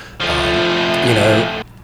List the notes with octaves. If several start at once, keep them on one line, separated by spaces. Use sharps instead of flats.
F3 A3